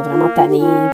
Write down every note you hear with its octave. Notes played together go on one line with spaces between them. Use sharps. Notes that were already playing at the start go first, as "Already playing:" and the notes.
Already playing: A#3
F4
F4
G4
C#4 F4